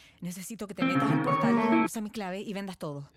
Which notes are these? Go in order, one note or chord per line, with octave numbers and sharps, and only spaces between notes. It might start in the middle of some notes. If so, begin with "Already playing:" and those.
C4
C#3
D#3
C#5
A#3
A3
E4